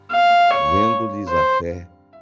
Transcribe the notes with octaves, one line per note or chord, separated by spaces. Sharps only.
F5
C#5
C5